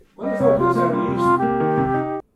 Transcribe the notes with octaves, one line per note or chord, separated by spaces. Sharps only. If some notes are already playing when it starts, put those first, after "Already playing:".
G3 D#5
C3 C#5
C3 F4
A#3 F4
G3 F4
C3
F4
C3
A#3 G4
D#3
C3
D#4